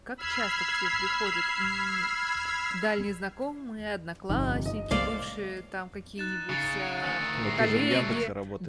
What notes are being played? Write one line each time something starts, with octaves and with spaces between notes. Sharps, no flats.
B5 E6 F6 G#6 C7
G1 F2 C3 D#4
D#5
C2 G#3 A#3 C5 D5 F5
D#4 F#6 A6 E7
C#3 A6 C#7
D2 D#3 E6 C#7
A2 G#4 A#6 C7
C#3 F#3 A3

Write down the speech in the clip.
Как часто к тебе приходят м, дальние знакомые, одноклассники, бывшие там какие-нибудь а, Но ты же в коллеги, Яндексе работаешь.